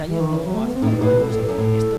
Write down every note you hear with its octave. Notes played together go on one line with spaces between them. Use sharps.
E3
D#3
E3
F#3
A3
B3
C4
A2 D#4
G2
A2 B4
C3
B2 A4
A2
A4
G2
F#2 A4
A2